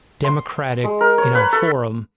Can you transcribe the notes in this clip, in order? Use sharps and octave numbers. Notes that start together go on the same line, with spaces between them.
C6
G#3
A#4
C#5
B4
A4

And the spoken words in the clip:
democratic, you know, forum.